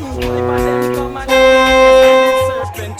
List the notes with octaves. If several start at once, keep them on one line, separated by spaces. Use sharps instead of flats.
B2
C4 C5